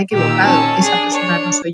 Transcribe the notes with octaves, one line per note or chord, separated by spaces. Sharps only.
A#2 D#3 G4 E6
C#4 A5
D4 G#4
C#5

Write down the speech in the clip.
equivocado, esa persona no soy